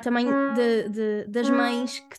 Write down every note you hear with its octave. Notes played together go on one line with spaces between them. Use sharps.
C#4
C#4